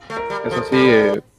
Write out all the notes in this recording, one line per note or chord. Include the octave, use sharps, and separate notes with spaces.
A3
A#4
G3
A4
F3
G3 A4
A4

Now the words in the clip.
Eso sí, eh,